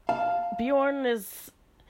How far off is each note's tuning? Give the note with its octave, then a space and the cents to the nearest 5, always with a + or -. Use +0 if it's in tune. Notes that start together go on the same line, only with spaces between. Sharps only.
F5 +0 A5 +0